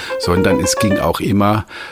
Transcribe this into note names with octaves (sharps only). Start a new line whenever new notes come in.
C5
A#4
A#4
B4
C5
C#5
D5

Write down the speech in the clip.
sondern es ging auch immer,